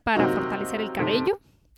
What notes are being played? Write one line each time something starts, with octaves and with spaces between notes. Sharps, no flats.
C3 F#3 A#3 D#4 F#4
C3 D#3 A3